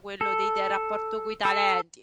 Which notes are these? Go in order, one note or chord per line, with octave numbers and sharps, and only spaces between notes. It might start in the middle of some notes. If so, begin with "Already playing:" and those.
A4
A4